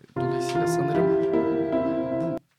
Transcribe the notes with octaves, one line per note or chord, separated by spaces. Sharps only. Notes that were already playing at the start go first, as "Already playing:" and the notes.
C3 F4
E3 F4
F3 E4 G4
A#3 E4
C4 E4
E4